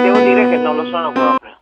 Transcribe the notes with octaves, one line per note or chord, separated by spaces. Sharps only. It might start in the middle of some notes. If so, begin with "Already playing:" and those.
Already playing: B3
B3
C4